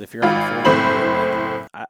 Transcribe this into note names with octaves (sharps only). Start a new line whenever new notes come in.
G#1 F4 B5
F#1 A2 C4 C5 B5 F#7